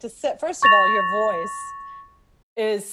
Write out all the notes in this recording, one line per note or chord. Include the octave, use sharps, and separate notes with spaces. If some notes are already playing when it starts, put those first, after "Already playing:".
C#6 A6 A#6 F7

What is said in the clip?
to sit. First of all, your voice is